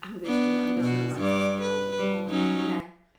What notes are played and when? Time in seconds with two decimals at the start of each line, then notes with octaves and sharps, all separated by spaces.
0.26 B3 D4
0.80 B2 F#4
1.16 G2 D5
1.62 B4
1.98 G3
2.30 F#3 C#4 D#4